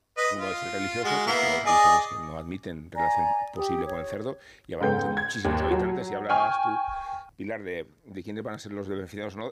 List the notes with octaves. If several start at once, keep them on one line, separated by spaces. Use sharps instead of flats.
B4 D#5
F4
G#3 F#4
A#3 B3 E4
G#4 D5 D#5
D5 G#5 A#5
G4 D#6
C#5
G#2 C#3 B3 A4 G5 G6
G#6
D#2
F#3
G5 G#5 C#6 F6